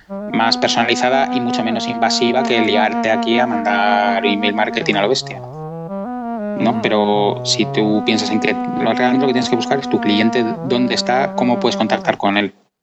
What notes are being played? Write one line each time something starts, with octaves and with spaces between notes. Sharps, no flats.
G3
G#3
A#3
B3
G#3
A#3
A#3
A#3
E3
D#3
C#3
C#3
B2
D#3
E3
G3
B3
A#3
G#3
G3
A#3
G3
G#3
C#3
B2
C#3
B3
A#3
B3
B3
B3
A#3
E3
G3
E3